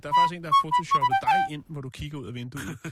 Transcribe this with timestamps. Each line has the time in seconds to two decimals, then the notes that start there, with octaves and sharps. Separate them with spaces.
0.12 B5
0.52 C#6
0.72 B5
0.91 C#6
1.02 B5
1.11 G5
1.27 A5
1.31 G5